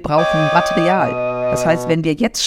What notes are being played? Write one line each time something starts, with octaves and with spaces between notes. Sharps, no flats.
C#5 D#5 G5 D6
B2